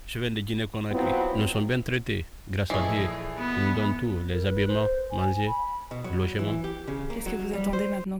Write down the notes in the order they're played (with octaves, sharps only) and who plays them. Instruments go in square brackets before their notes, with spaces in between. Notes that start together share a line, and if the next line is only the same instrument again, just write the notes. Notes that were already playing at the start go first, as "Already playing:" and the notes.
[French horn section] F#3 B3 C4 E4 F4
[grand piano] A#1 D#5 C7 [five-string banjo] E3 A3 [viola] G#4
[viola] B3
[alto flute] A#4
B4
C5
G#5
B5
[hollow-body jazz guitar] B2
F#3
E3
G4
C#3
A#3
F#3
G3
C5